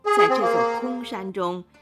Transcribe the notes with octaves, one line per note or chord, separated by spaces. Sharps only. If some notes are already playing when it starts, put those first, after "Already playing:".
G#4
G#4
C4
A#3